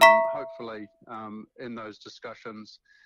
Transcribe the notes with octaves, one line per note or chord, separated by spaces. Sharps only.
E5 A#5 C#6 B6